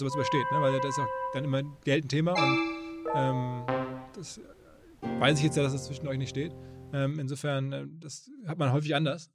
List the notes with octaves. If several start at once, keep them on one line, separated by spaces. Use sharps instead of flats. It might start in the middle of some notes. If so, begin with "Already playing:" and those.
C5 B5
E4 D5 G#5 D6 E6 C7
A#4 D#5 A5
C3
F2 C3 A#3 F4 G4